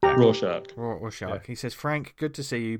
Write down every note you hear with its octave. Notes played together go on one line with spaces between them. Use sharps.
G4 A#5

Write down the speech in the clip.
Jack. Rorschach. Raw or shark. He says, "Frank, good to see you.